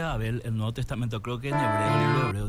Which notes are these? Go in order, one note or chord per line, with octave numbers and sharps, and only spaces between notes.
D4 E4
D3 F4